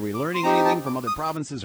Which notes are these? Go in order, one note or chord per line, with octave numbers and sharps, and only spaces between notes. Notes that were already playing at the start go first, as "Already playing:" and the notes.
D6
C6
C4 D#4 G4 A#5
A5
D6
D#6